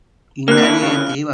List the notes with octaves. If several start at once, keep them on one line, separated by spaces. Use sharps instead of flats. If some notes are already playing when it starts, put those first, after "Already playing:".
C3 A#3 F6 F#6
D3 E4
C#3 E3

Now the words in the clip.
y nadie te iba